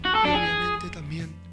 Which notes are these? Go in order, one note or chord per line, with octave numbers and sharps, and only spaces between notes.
F#4
A4
D4
G#4